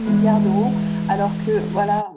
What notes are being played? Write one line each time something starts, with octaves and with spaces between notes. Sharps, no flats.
E3 G#3 B3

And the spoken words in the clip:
milliards d'euros, alors que voilà,